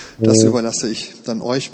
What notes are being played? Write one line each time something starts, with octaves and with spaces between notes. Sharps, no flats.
A2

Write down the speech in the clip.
das überlasse ich dann euch.